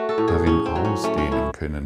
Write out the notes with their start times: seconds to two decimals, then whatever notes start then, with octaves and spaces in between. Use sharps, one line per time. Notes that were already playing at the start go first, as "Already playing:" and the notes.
Already playing: A3 F#4
0.09 A4
0.18 A2
0.28 G#4
0.47 A2 C#4
0.66 C4
0.75 F#3
0.85 C#4
1.04 A3 C#4
1.18 C#4
1.32 A2 E4